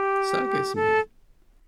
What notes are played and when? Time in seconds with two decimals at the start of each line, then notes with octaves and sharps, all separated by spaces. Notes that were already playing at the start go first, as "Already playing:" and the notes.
Already playing: G4
0.75 A4